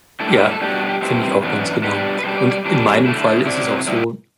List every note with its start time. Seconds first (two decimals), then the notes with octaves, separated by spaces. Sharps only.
0.20 G2 D3 A3 E4 A4
0.31 G4
0.40 B4
0.51 A4
0.61 B2 G3 D4 G4
0.75 F#4
0.89 G4
1.02 B2 G3 C4 E4
1.43 F#2 E3 B3 D4
1.83 B2 G3 D4 B4
2.19 B4
2.24 B2 G3 D4 C5
2.38 D5
2.51 D5
2.65 C3 E3 G3 D4
3.06 D3 A3 E4
3.46 C3 F#3 C4 E4 D5
3.87 A2 G3 C4 E4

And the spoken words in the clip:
Ja, finde ich auch ganz genau. Ja. Und in meinem Fall ist es auch so,